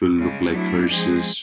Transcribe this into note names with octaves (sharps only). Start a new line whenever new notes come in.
C#3 G3 G#3
F#3 A3 B3 D4 E4
F3 G#3 C4 G#4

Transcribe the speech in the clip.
will look like curses